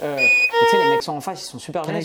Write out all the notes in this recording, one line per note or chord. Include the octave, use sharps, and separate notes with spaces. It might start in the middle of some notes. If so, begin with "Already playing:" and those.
D#7
A#4